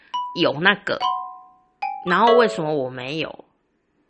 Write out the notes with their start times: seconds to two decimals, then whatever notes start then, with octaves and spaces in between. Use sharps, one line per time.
0.14 B5
1.01 F#5 B5 C6
1.82 G5 G#5
2.07 D6 E6
2.27 A4 C#5 E5 C#6 E6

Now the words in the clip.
有那个，然后为什么我没有？